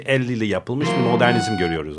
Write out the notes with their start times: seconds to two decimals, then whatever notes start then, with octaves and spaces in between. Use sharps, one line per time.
0.82 E3 F#3 A#3 C6
1.24 F#5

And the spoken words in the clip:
el ile yapılmış bir modernizm görüyoruz